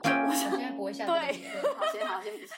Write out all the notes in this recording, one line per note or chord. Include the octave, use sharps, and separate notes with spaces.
A#3 C#4 F4 G#4 E5 G5